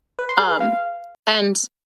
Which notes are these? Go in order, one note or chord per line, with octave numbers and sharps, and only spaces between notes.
B4
C6
G#4
B4
F5